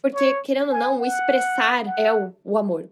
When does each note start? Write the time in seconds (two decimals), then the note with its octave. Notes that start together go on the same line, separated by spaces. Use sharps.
0.14 C#5
0.71 G#5
0.99 F#5
1.86 F#5